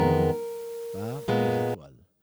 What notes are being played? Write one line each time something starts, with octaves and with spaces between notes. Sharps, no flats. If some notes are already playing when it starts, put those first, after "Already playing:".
Already playing: F2 D#3 G#3 B3 A#4
A#2 G#3 B3